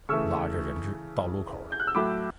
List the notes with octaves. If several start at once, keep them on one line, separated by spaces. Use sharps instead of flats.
C#3 E3 A3 C#6 E6
G6
F#6
E6
A2 F#3 A3 B5 D6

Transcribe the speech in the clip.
拉着人质到路口了。